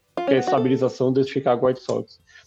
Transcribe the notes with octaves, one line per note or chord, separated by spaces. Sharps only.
F4
C#4
B3
F#4
A4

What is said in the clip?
que a estabilização desse Chicago White Sox.